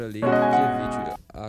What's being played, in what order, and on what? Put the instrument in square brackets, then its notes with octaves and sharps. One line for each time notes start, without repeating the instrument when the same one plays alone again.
[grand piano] B2 G#3 C#4 F#4 [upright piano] C#5
[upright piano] D#5
G#5
F#5